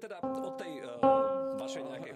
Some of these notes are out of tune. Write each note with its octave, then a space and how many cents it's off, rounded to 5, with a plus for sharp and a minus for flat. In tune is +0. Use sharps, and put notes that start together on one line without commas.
C4 +15
C4 +40